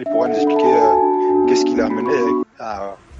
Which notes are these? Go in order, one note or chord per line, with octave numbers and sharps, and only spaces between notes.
D4 E5
A4
F#5
D4
B5
A4 A5
D4 G#5
A5
F#4
D4
F#4
D4
B3
D4
B3
F#4 B5
B5
B3 C#6
D4 B5